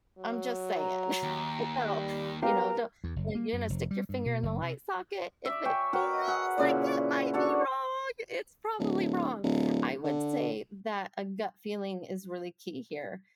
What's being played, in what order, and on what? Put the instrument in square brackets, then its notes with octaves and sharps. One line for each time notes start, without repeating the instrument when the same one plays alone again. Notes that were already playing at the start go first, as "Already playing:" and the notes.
[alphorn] F#3
[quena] A#5
[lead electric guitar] D#2
[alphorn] G3
[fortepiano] B3 G4 F5 [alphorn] A#4 [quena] A#5
[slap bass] E2
F#1
A#3
F#2
F1
G3
G2
B2
F#1
C3
[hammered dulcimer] D5 E5
C#5 G5 G#5
F#4 A#4 B4 G5
G#4 F#5
A#2 C#3 E4 B4
D4 F#4 A4 C#5
[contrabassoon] D1
D1
D3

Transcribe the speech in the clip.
I'm just saying you know you know don't you're to stick your finger in the light socket. If it feels like it might be wrong, it's probably wrong. I would say that a gut feeling is really key here.